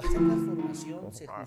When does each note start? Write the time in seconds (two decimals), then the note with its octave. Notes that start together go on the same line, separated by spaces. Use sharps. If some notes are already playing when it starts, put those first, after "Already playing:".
0.04 F4
0.15 D3 F3 A3 C4 E4
0.59 D#4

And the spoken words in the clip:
Esa, esa transformación se, ah.